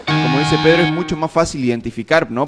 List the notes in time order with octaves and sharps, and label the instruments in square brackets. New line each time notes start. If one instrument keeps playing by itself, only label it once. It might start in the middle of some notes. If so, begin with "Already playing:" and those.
[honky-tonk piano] D#3 [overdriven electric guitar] F#5 G#5